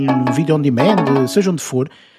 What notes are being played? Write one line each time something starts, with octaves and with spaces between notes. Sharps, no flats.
C#4 E4
C#4 E4
C#4 E4
B3 D4
A3 C#4
B3 D4
C#4 E4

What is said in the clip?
yeah. num vídeo on demand, seja onde for,